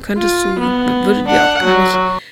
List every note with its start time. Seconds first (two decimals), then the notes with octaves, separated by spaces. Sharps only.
0.18 F4
0.60 B3
1.29 D4 F#5
1.63 F#3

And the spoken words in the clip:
könntest du, würde dir auch gar nicht